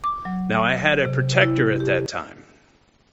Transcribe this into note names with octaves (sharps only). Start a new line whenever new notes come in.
D6
F#3
C3
E4
G4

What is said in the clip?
Now, I had a protector at that time.